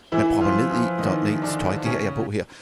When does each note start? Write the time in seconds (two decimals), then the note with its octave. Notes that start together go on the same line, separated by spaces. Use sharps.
0.12 E3 E4
0.41 F3 F4
0.70 F3 F4
0.98 D#3 D#4
1.42 D3 D4
1.85 C#3 C#4